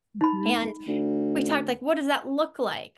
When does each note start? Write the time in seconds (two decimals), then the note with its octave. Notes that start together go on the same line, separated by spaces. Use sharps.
0.21 D#4 B5
0.88 D2